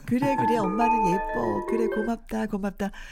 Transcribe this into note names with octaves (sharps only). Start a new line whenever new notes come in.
D#4
D#4
A4
A5
D#5
D#5
F4
G4
C#5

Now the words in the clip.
그래 그래 엄마는 예뻐. 그래 고맙다 고맙다.